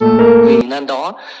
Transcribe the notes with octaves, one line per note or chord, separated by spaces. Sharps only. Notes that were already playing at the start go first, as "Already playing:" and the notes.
Already playing: A#2 A3 A4
A#4